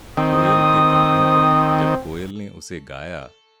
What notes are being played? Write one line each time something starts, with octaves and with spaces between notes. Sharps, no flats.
D#3 C4 D#6